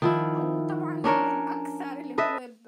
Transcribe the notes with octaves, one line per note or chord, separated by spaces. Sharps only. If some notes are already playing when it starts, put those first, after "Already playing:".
D#3 F3 E4
C#4 D4 A#4 C#5
A4 B4 D#5 E5